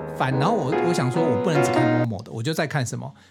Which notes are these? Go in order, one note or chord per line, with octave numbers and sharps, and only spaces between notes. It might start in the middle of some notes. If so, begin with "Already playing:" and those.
Already playing: D#2 D#3 G#3 B3
D#3 G#3 B3
B2 F4 G#4
F#3 B3
B2 C#4 F4
F4
D#4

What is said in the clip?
反，然后我我想说，我不能只看 Momo 的，我就在看什么？